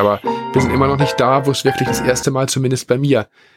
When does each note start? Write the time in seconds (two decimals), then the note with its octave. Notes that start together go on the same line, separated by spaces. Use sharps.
0.24 C3 A#3 A#5
0.56 F1 B1 G#2 B5 B6 C7
1.00 A#4 C5 E5 A5 G6
1.66 G5 G6 G#6
1.86 C#2 A#3 C4 F7